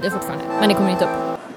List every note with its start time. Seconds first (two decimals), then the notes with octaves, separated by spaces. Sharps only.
0.01 C5
0.11 A2 E3 C4 A4
0.49 A5
0.58 G5
0.81 A5
0.94 A5
1.05 G5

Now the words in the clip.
dig fortfarande, men det kommer inte upp.